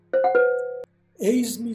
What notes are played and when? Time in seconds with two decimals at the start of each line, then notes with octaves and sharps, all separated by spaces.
0.13 C5
0.24 F#5
0.35 B4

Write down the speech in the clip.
Eis-me